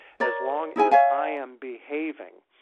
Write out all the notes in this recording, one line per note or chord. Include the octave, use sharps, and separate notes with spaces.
A#4 C#5 D5 A#5
D#4 E4 G#4 G#5
C#5 E5 F5 G#5